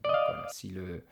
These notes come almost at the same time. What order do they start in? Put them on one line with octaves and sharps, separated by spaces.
D5 D#5 F5